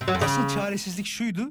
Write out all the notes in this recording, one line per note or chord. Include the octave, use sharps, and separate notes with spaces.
C3
F#3
F2
C#3